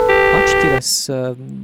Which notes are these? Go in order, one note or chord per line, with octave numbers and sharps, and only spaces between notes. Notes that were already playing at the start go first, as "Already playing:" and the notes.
Already playing: A4 B4
G4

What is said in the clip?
atšķiras eh,